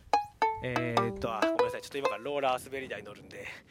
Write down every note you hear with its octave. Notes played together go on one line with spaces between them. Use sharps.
G#5
A4
E4
G3
E4
B4
C5